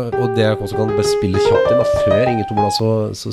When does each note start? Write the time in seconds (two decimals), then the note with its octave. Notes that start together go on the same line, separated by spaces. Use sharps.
0.12 G4
0.73 G4
0.88 G#4
1.04 G#4
1.34 G#4
1.45 A#4
1.55 C5
1.65 D5
1.81 D5
1.96 D5
2.11 D#5
2.26 G5
2.57 G#5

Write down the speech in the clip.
og det jeg også kan bare spille kjapt inn da, Før jeg ringer så, så